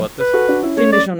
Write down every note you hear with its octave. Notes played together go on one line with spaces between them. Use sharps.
B4
F#4 A4
D4 F#4
C#4 E4
A3 C#4 C#5
D5